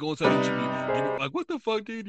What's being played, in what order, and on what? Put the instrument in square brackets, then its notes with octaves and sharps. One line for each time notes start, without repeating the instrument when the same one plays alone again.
[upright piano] C3 G3 B3 D#4 [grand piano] B4 D5
[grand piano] G#4 C5